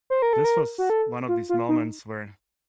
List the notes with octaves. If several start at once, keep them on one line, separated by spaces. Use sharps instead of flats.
C5
A#4
A4
A#4
F#4
A4
F4
F4
D#4